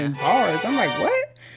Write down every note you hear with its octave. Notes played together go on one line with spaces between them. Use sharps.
G4 A4 B4 F#5 F#6 C#7
D5 F#5 A#5 D6 G6 A#6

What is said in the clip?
and bars. I'm like, what?